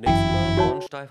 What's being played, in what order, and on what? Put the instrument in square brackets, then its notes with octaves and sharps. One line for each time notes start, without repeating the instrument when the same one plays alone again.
[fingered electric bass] G1 F#2 E3 [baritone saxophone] E4 [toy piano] G5
[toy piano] F#4 C#5 A5